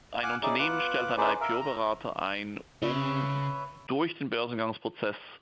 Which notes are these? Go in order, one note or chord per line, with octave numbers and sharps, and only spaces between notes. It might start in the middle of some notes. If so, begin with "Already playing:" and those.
F5 F#5 G#5 D6
C#4 D#4 E4 G#4 D5
B3 F4 F#5 D6
C#4 D#4 G#4 B4 C5 D5
A#4 E5 F5
A#5
C#3 B4 C#5 E5